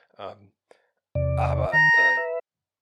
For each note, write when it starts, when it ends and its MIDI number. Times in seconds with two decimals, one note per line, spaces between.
1.15 1.65 40
1.15 1.65 48
1.15 1.65 74
1.73 1.89 51
1.73 2.25 82
1.97 2.10 76
1.97 2.10 94
2.17 2.39 71
2.17 2.39 76